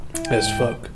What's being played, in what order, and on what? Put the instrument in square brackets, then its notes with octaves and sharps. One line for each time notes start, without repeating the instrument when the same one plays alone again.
[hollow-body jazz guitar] E4
[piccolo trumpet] G5
[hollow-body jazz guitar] G#2